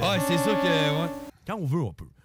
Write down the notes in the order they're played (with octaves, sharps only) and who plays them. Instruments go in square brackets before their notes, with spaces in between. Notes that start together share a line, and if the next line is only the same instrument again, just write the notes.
[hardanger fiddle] C#4 D4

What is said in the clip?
Ouais, c'est ça que. Ouais. Quand on veut, on peut.